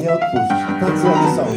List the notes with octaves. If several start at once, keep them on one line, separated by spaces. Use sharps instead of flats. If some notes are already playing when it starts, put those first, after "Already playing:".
E5
F5
F#5
G2 G5
G2
D#3
F#3 B5
A#5
B3 A5